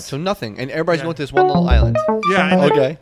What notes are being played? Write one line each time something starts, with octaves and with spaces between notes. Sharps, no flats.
F#4
F3
C2
A#2
D#5
A3
D6
F#3
F#3
A4